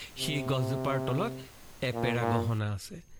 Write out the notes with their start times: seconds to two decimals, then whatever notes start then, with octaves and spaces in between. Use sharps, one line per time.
0.19 C3
1.93 A#2
2.21 A#2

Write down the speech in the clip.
সেই গছজোপাৰ তলত এপেৰা গহনা আছে।